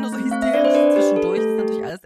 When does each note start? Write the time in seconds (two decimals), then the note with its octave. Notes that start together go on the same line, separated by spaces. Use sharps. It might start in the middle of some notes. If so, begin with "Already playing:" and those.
Already playing: A3
0.12 C4
0.31 C4 F5
0.42 E5
0.53 D4 B4 D5
0.65 C5
0.74 D4 B4 D5
0.96 G4 B4
1.16 G4 A4
1.37 A3 A4
1.58 G4